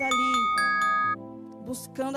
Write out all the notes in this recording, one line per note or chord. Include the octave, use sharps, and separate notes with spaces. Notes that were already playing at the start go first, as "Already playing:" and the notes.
Already playing: C#7
D#6
D#6
G#6
D#6